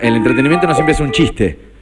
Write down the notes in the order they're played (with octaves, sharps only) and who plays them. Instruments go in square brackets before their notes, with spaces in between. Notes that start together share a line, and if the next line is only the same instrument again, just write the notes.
[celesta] D4 E4 A#5
F6 D#7
F5 G5 D6
B6
A4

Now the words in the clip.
El entretenimiento no siempre es un chiste.